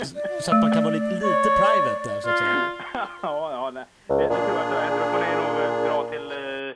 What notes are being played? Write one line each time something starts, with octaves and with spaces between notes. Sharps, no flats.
D5
A3
C#5
F4
C#2
A#2 D4 G#4